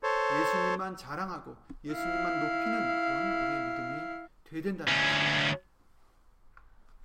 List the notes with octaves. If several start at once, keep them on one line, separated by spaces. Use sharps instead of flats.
A4 C5 C#5
E4 F5
D2 C#4